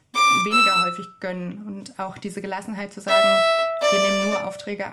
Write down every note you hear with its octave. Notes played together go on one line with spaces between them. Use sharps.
D6
E6
E5
D5